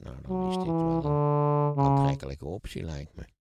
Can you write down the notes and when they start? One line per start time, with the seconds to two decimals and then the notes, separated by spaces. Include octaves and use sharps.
0.29 F#3
0.66 E3
1.02 D3
1.76 C#3